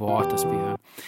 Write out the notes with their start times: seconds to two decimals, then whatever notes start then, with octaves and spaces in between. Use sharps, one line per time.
0.08 F4
0.19 E2 G4
0.44 E3